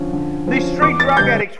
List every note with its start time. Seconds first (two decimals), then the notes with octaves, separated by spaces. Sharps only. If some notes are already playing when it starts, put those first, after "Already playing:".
Already playing: D3 F3 C#4
0.13 D3
0.48 F3 C#4
0.82 E2 D6
1.00 A6
1.17 C#3 G3 G6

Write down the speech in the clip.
And these three drug addicts